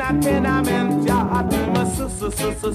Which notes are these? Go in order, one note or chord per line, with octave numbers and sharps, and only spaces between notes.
D3
G3 B3
D3
G3 B3
D3
G3 B3
F#3
A3 C#4
F#3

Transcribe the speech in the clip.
a tenement yard. Too much su su su su